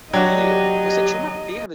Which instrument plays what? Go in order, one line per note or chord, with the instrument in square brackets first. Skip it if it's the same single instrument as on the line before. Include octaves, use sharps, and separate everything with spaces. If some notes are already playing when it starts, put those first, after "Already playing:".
[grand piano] F#3 [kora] D4 F#4 [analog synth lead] G4 [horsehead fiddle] D#5